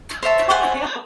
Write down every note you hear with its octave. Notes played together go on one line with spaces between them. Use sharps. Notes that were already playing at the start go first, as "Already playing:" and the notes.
C5 C#5 E5 A5
C5 F#5 G#5